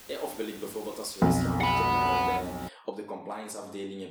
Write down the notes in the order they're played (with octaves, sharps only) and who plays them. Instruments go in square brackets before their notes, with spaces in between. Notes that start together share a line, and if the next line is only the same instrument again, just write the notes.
[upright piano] B1 F2
[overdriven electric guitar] F#5 B5